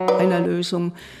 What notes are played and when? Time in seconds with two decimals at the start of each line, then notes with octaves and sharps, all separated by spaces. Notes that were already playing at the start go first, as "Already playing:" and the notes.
Already playing: F#3
0.08 B4 D5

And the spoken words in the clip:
einer Lösung.